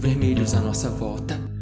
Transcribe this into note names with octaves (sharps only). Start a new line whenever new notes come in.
D2 C3
G2
C3
A2
D2
G2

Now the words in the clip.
vermelhos à nossa volta.